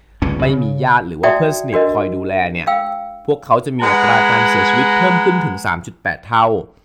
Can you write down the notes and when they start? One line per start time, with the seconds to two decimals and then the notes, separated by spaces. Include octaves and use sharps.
0.22 C#2 G2 D3 C#4
0.42 C#3
1.23 F#4 D5 E5 G5 A5 D#6
1.73 D4 F#4 A#4 D#5
2.67 F5 G5 E6
3.80 G#3 B4 F#5 G#5 A#5 B5